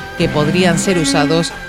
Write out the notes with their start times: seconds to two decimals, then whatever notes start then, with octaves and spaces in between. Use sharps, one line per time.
0.17 C2
0.85 C#4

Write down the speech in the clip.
que podrían ser usados